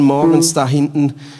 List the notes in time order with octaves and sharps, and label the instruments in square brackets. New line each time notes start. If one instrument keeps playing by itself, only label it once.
[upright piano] E3